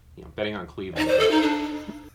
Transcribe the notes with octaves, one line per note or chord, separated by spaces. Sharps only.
D#4
C5
A4
D#4
D4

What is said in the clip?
you know, betting on Cleveland.